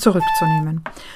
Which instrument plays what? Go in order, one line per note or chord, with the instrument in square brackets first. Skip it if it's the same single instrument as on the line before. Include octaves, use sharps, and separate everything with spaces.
[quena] A5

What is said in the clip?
zurückzunehmen.